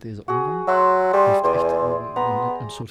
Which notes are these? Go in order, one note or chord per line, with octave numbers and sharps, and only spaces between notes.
F#4 G#4
F#3 E5 F#5 C6
G3 G4 G#4 C5
E2 C5 D5 G#5
B3 A#5